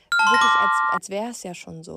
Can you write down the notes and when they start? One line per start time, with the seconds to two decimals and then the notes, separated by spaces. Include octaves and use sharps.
0.12 F6
0.19 A5
0.27 C6
0.34 A#6
0.41 D6